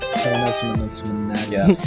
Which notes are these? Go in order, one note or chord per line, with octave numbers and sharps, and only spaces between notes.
C5
F5
D5
G#5
D#5